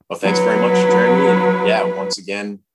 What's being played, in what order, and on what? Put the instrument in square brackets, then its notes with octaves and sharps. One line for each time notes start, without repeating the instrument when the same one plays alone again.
[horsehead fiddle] F#3 B4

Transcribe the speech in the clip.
Well, thanks very much, Jeremy. And yeah, once again,